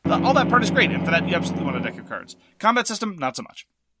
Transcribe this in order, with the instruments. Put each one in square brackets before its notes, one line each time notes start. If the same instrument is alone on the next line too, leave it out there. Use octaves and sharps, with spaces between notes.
[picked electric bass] F#2 C#3 E3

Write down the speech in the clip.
All that part is great. And for that, you absolutely want a deck of cards. Combat system, not so much.